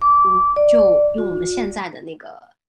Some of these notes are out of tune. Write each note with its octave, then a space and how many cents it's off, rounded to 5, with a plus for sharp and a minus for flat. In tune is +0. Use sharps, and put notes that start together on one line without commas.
D6 -20
D5 +10
F#4 -45